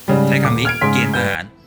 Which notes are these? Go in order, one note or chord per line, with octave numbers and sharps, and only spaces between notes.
G#2 C#3 G3
D#1 D6
F6 G#6 D7
G#2 C#3 G#4 C6 B6
G2 B4 G6